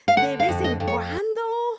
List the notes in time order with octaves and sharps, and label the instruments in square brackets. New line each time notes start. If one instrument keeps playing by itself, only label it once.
[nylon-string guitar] F5
D3 F#5
F5
F2
D#5
F2
C#5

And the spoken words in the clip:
de vez en cuando.